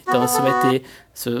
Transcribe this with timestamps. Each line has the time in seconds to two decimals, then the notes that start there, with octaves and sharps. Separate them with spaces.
0.07 B3 F#4
0.21 A4
0.34 A4
0.47 F#4